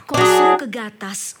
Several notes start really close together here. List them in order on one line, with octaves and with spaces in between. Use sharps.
D4 F#3 G#4